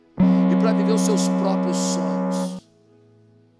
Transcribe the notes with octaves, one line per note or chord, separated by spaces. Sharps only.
F#3 C4